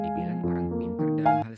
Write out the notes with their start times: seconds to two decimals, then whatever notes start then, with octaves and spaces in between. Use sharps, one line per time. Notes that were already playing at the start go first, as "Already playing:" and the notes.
Already playing: G#3 F5 G#5
0.17 F3
0.43 F2
0.71 A#3
0.99 D#3
1.26 F5 G#5